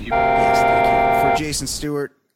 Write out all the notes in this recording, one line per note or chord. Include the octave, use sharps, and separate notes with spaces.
D2 C3 A#4 F5 G5